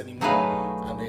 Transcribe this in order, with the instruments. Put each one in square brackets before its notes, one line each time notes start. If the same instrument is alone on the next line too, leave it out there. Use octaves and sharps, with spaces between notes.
[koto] F#3 A3 D#4 G#4 B4 F5